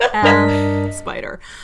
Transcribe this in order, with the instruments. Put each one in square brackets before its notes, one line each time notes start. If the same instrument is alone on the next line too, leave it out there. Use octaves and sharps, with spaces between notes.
[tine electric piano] G2 D4 A#4 D#5 B6